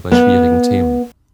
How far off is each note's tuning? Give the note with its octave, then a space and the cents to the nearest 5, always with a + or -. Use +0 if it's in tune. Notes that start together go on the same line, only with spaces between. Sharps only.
B3 -20